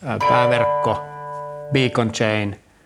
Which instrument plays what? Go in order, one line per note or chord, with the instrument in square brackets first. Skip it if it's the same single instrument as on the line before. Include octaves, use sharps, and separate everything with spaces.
[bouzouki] D3 [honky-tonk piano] B5 D7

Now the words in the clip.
pääverkko, Beacon Chain